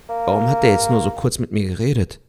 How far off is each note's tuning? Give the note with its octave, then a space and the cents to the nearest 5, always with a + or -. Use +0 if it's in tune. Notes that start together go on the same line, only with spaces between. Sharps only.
A#3 -10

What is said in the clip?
warum hat der jetzt nur so kurz mit mir geredet?